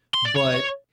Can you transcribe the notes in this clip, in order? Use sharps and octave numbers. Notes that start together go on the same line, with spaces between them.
C6
D5
C#5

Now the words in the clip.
but